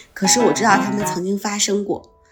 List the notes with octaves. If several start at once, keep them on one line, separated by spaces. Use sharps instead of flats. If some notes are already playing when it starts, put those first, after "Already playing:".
B2 G#5
G3 B3 E4
C3
F3 A3 C4
C3
D#3 F#3